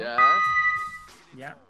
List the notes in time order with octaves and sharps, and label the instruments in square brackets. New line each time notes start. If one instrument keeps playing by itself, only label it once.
[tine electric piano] D#6 [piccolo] B6